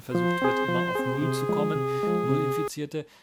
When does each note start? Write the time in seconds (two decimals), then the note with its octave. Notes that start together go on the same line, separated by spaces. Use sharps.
0.14 F3 C5
0.42 C4 G#4
0.68 F3
0.95 C4 G#4
1.22 C3 G#4
1.49 F3 G#3
1.76 C3
2.03 F3 G#3
2.29 C3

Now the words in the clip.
versucht wird, immer auf Null zu kommen, Null Infizierte,